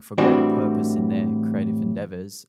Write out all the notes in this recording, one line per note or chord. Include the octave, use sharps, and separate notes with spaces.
A2 E3 G3 C4 D4 F#4